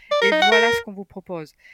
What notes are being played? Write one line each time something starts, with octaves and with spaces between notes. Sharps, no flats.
D5
A#4
D#4
F#5
A#4